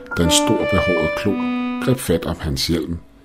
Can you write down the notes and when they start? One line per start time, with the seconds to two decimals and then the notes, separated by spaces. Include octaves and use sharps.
0.22 D4
0.61 D5
1.27 B3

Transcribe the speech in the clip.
da en stor behåret klo greb fat om hans hjelm.